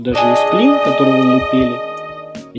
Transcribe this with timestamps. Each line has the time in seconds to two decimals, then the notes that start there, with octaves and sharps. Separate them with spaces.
0.15 D4 G#4 D#5